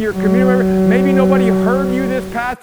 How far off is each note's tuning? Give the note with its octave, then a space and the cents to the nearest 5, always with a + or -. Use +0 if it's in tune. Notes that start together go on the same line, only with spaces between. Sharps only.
F#3 +35